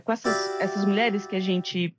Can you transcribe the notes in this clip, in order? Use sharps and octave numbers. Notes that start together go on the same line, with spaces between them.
E4 F#4 G4 D5 E5 F5